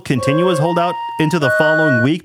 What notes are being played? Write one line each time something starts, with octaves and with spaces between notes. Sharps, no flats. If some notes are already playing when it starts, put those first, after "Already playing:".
C5 C#5 C#6
A#5
D#5 C#6 F#6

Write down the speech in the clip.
continue his holdout into the following week